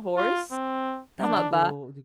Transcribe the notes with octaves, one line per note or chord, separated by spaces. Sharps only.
F4
C4
D4